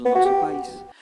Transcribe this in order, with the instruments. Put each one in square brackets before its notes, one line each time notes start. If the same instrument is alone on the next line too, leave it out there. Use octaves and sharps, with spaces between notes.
[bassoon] B3
F#4
G4